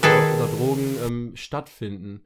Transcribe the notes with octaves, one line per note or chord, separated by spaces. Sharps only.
D#3 G#4 A4 B4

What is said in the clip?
oder, oder Drogen ähm, stattfinden.